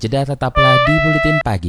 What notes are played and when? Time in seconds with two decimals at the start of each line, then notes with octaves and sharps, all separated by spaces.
0.56 D5
0.86 E5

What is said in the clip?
jeda tetaplah di Buletin Pagi